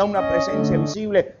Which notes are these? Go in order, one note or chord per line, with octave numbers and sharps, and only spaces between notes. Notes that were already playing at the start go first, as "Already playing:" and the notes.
C#4 D#5
D3 A3